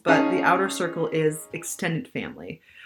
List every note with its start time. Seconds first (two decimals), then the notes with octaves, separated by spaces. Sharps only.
0.08 C#4 D#4 G#4 F5 G#5 A5